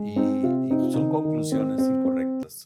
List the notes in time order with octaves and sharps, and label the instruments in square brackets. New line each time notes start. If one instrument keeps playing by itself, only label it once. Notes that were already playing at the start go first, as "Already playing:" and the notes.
Already playing: [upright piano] G#3
C4 D#4
C3 F4
C4 D#4
F4
D#3 D#4
D#3
C4
C4
C4